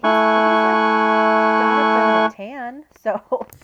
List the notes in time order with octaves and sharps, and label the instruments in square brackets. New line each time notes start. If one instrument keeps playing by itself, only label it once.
[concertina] A3 E4 G#5 C#6 F#6